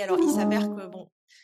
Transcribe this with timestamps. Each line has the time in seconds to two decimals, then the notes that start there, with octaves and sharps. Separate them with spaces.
0.09 F#4
0.17 E4
0.25 D4
0.33 G#3